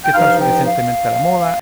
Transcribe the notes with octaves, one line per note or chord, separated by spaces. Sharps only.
G5
G2 F3 D#4 F5
G5
F5